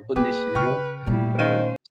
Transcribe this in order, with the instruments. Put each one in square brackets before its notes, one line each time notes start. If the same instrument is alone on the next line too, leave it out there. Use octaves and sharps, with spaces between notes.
[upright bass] A#3 [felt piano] G#4 G5 D6 [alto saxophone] B4
[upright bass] C#3 [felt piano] G5 C#6 F6
[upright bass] A#2 A3 [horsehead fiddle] G3 E4
[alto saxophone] D#3 [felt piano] C#4 F5 D#7 [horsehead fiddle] C5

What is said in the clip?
bonnes décisions euh,